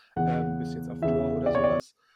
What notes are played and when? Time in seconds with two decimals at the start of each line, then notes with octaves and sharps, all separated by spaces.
0.16 E2 C#3 E3 F#5
1.02 E2 C#3 E3 E5
1.46 D5
1.55 C#5
1.64 D5